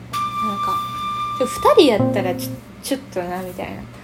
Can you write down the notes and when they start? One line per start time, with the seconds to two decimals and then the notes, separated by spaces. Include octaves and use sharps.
0.13 D6
1.99 A#2 C4